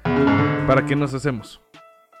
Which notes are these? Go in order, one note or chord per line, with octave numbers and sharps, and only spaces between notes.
E2
C#3
G#2
D3